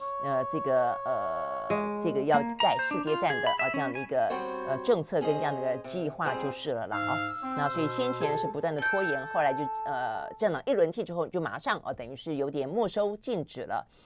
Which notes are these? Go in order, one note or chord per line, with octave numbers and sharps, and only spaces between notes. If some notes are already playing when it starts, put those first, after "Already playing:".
C#5
G#3
A#3
A#5
C5
D4
F4
G#4
B5
E5
C#4
G#5
G3 C4 F#4 C5 C#5
C#4 G#4 C5 D#5
C3
F2 G3 C4 G#4 C5
G#2 F5 E6
C4 C5
B2
G#4 A4
A4 G5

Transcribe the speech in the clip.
呃，这个呃这个要盖世界站的啊这样的。一个呃政策跟这样的一个计划就是了啦哦，那所以先前是不断的拖延，后来就呃政党一轮替之后就马上哦，等于是有点没收禁止了。